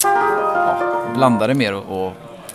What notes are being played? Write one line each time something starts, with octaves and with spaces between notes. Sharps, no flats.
F4 G4
A#4
G#4
G3
D#5
F4 F5
G5
F4 D5
A#4
A#3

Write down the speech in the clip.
ja, blanda det mer och, och